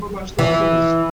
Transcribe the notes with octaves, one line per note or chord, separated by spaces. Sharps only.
E3